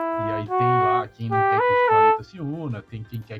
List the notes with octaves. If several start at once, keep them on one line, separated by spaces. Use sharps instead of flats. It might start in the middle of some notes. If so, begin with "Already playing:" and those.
Already playing: E4
F#4
G4
B4
A4